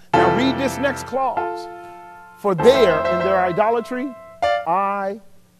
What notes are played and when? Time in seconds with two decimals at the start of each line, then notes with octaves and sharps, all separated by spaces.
0.13 F2 C3 E3 G3 F4 A4
1.37 F4 A4
2.58 F2 E3 A3 C4 A4 C5
2.74 C5 E5
2.89 C5 E5
3.04 C5 E5
3.20 C5 E5
4.42 D5 F5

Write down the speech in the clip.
Now read this next clause. For there, in their idolatry, I